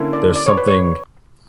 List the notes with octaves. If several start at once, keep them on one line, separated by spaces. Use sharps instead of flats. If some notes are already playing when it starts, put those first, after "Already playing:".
Already playing: D3 A#3 C#4 E4
D5
D5
C#5
B4
C#5